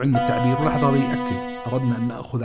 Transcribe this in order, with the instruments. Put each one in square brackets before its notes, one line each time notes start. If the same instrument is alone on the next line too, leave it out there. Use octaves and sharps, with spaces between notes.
[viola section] B3 [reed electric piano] F5